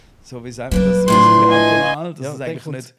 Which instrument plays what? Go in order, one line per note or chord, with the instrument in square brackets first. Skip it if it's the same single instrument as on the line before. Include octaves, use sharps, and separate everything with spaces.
[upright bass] F#3 G3 [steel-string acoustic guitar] A#3 B3 D4 [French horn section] B4
[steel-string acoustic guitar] A2 F3 D4 [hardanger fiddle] C6
[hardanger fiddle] D#5 G#5